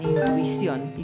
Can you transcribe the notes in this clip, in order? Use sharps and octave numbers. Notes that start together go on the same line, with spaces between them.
D3 A#4
D5
C4
D#5
D3
D3
D#3 F5